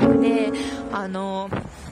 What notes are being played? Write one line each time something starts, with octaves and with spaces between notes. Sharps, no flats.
A#3 C4 C#4 A4 C#5